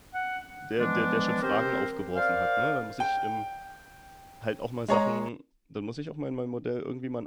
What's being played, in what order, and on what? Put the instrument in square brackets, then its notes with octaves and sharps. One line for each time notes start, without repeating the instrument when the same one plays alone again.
[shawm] F#5
[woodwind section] E3 F3 G#3 B3 D4
C4 G4 A#4 C5
A#4 C5 D5 F5
[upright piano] G5
G#3 C#5 A#5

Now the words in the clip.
der, der, der schon Fragen aufgeworfen hat. Ne? Da muss ich ähm, halt auch mal Sachen dann muss ich auch mal in meinem Modell irgendwie mal einen